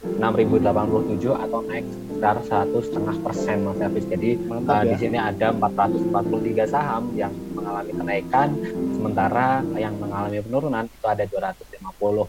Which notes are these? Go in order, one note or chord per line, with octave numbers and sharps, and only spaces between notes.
G3 A#3 F4 A4
E2 C3 G3 C4 F4
F2 E3 A#3 D4 A4
A3 D4 A4 E5
A#2 G3 C4
D3 A3 D4 A4
D3 A3 D4 A4
G2 E3 A#3
G3 D4 A4 C5 E5
C3 E3 G3 C4 F4
A2 F3 A#3
E2 C3 G3 C4
G2 E3 G3 D4 G4
D3 G3 C4
A2 F3 C4
E3 A3 D4
G3 A#3 D4
F2 E3 G3 A#3
E3 A#3 D4 F4 A4
F2 E3 A#3 E4
F3 A3 E4
F2 C3 G3
A2 G3 C4 E4
E3 A#3 D4
G2 D3 F3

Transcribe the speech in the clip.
6.087 atau naik sekitar satu setengah persen Mas Hafiz. Jadi Mantap Uh, ya. Di sini ada 443 saham yang mengalami kenaikan, sementara yang mengalami penurunan itu ada 254